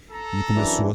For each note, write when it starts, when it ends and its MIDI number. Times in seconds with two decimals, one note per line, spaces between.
0.10 0.80 69
0.10 0.80 82
0.54 0.88 42
0.54 0.88 52
0.54 0.88 62